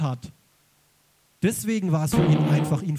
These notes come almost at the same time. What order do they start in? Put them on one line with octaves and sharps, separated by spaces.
A#3 D#3 D3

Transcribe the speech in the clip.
hat. Deswegen war es für ihn einfach, ihn